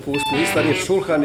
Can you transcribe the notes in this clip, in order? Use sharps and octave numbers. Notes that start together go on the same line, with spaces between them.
A5
G3 B3
A#2 F3
F#3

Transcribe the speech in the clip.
pustinji? Ista riječ šulhan